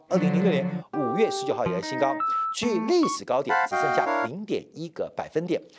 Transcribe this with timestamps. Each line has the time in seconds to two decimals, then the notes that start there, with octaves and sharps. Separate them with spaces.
0.11 D3 F3 F#3
0.93 G4
1.66 F3
1.83 D#4
2.20 E6
2.63 A3
3.03 C#6
3.49 C5 F5 F#5 A5 B5
3.72 F#4 D#5 F5 G5
4.06 D4 E4 A#4 C#5 F5